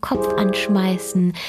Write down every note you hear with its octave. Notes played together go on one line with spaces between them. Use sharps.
G3 E4 G4 G#4 C5